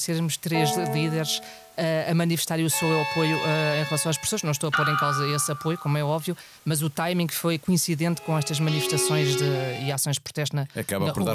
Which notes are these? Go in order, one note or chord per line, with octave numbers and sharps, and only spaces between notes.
A3 A4 E5 F#5 A#5
C#5 A5
G5 D6 D#6 F6 F#6
G#4 E5
C#4 F#4
F5 G5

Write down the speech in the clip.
termos três líderes uh, a manifestar o seu apoio uh, em relação às pessoas. Não estou a pôr em causa esse apoio, como é óbvio, mas o timing foi coincidente com estas manifestações de, e ações de protesto na Acaba na por rua.